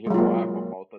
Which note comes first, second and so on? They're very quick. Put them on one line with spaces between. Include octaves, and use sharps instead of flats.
G#3 F#3 F4 A#3